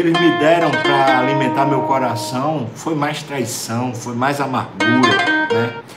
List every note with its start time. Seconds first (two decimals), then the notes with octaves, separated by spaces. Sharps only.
0.14 F4
0.61 F4
0.73 D#4
0.84 F4
1.07 D#4
4.80 D#4
5.03 F4
5.11 G4
5.19 F4
5.27 D#4
5.50 A#4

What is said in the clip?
eles me deram para alimentar meu coração foi mais traição, foi mais amargura, né?